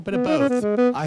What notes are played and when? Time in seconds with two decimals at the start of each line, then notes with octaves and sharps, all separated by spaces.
0.11 B3
0.27 D#4
0.38 C#4
0.49 B3
0.61 G#3
0.77 B3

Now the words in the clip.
bit of both. I